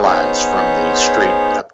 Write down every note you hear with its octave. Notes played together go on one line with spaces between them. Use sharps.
B3 C#4 D#4 G#4 C5 C#5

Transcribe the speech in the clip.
lines from the street up